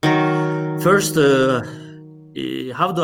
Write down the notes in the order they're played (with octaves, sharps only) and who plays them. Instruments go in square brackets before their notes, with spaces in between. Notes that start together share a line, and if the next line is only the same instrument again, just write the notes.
[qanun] D#3 F#3 A#4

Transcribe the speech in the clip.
First, uh, how do